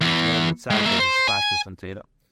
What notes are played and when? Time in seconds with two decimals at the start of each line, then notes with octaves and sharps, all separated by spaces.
0.01 E2 E3
0.70 A2 G#3
0.86 A#3 E5
0.99 C5
1.28 G#5